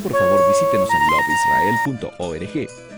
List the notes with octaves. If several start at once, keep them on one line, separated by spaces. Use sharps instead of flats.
C#5
A#5
A#5
C6
A#5
A#5